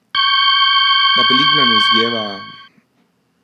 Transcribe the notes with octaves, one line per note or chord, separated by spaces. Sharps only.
C#6 G6